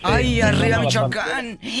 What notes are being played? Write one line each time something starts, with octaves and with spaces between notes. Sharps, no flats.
C#2 B2
F#2 C#3 F#3 B3
B2